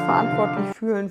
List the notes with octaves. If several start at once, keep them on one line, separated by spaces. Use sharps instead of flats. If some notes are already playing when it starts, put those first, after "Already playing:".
Already playing: D3 F3 F5
C3
D3
G3